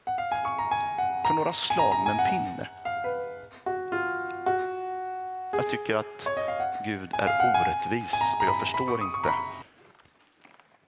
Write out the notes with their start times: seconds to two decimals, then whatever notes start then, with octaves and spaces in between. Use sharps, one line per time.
0.07 F#5
0.18 F5
0.32 G#5
0.45 C#6
0.58 A#5
0.71 G#5
0.98 F#5
1.25 A#5
1.70 G#5
1.79 A#5
1.92 A#5
2.06 G#5
2.19 F#5
2.85 F5
3.04 B4
3.66 F#4
3.92 F4
4.46 F#4
5.53 G#4
6.26 C#5
6.37 D#5
6.48 F5
6.60 F#5
7.13 G#5
7.27 F5
7.40 F#5
7.54 G#5
8.13 G#5
8.21 A#5
8.40 A#5
8.48 B5
8.74 B5
8.88 C#6
9.01 D#6
9.14 C#6
9.23 A#5
9.28 B5